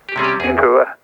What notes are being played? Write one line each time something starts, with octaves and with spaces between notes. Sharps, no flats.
G4
C3 G3 C#4 G#4
G4
E2 G#4